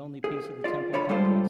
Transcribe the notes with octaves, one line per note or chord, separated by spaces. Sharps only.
G#4
F4 D5
D3 C#5 D5 B5
G2 G3 G#3 F4 A4 C5